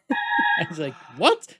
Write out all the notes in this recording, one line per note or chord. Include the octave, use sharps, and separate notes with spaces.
G#5 A#5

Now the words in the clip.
I was like, what?